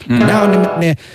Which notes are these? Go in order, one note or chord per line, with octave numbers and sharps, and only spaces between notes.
B2 E3 G3 G#3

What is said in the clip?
Mm. Nämä on ne, ne